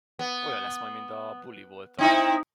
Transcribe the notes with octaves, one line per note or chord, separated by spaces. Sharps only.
B3
C4 D#4 E4